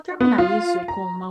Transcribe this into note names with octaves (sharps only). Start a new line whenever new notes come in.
B3
F4
A#5